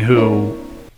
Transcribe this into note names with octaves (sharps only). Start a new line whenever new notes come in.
A#3 C4 D4 E4 A#4 C#5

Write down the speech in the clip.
who